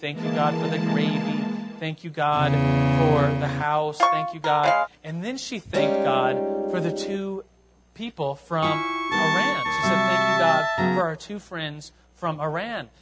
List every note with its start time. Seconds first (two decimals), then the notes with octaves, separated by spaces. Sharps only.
0.11 E3 G#3 A#3 A5
2.37 E2 C#3
4.00 F4 C#6
4.44 A#4
4.63 C#3 G#3 F5
5.74 G3 G#3 C#4 D#4 F4 G4
8.62 E4 F4 G#5 C#6
9.12 D#3 G3 B3 A5
9.66 D#2 A5
9.84 C3 F#3 G3 E5
10.78 C#3 F#3 B3 A#5